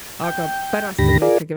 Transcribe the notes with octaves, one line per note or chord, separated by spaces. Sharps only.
G5
D#2 G#2 D3 G4 B5 A#6
F4 G#4 A#4 D5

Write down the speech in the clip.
aga pärast on ju ikkagi